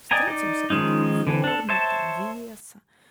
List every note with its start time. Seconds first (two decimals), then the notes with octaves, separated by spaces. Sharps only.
0.11 D5 D#5 G5 G#5 A#5
0.28 D#4 D5
0.70 D#3 F3 G#3 C#4 D#4
1.27 D3 E3
1.44 D4 A4
1.69 C5 C#5 E5 A5